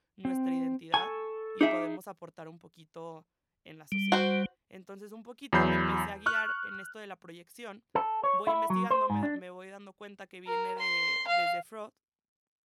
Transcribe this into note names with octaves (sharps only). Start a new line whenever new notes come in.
C4
A4 G#5 C#6
D#4 G#4 E5 D6
G3
F#4 C5
E2 F#3 E4 B5 G6 C7
C#6 F6 F#6
A4
C#5
E4
F#3
C5
G#2
D4
A#4
C6
F5